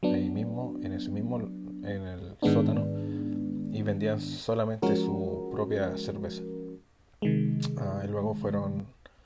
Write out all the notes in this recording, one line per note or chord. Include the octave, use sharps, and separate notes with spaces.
F#3 B3 D4
G#2 D#3 G#3 B3 D4
F3 G#3 C#4 F#4 A#4
C3 D#3 G#3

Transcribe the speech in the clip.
ahí mismo, en ese mismo, en el sótano, y vendían solamente su propia cerveza. Ah, y luego fueron,